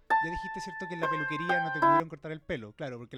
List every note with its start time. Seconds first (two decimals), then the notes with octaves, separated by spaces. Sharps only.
0.10 A5
1.03 C5
1.49 G5
1.82 E4